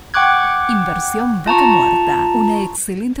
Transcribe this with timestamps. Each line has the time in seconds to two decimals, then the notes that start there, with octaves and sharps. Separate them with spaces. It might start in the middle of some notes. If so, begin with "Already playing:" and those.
0.14 F#5 G5 C#6 D6 F#6 G#6
1.46 F4 A5 A#5 C#6